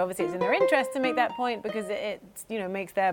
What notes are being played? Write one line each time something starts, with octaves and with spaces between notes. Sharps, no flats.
F4
B4
C5
D#4
A#5
D#5